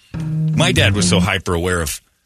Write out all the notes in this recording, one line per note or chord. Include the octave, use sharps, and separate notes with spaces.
D#3
E1
G2
F3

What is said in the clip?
My dad was so hyper aware of